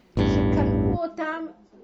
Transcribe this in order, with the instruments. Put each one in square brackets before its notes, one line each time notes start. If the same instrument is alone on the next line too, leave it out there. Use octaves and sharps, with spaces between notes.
[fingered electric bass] A1 E2 G2